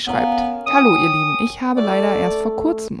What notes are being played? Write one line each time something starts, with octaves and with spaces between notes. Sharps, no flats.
B3 C#4 A#4 F5
C#4 G5 G#5 D#6
A3 D5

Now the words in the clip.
schreibt: Hallo, ihr Lieben, ich habe leider erst vor kurzem